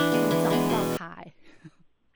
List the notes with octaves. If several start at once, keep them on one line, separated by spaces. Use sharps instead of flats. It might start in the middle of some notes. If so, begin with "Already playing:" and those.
Already playing: E3 D4
G#3 B3
E3
G#3 B3
B2